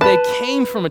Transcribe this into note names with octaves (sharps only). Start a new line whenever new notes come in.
B4 A5